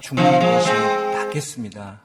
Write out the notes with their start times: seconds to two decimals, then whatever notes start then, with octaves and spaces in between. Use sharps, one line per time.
0.17 D3 F3
0.40 F3 G#3
0.65 G#3 C4